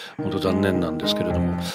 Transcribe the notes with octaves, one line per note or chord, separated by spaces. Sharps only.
D#3
G#3 D#4
D#3
G#3 D#4
F2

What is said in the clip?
本当残念なんですけれども。